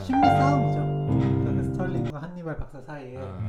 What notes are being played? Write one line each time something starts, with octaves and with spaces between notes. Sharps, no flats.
G5
G1 G2 D3 F5
C2 C3
A#2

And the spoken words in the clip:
심리 싸움이죠. 음. 그러니까 그 스털링과 한니발 박사 사이에 아.